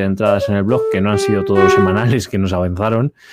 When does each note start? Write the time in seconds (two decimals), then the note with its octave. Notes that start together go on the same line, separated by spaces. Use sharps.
0.26 D5
0.40 C#5
0.69 A4
1.13 G4
1.56 F#4 G4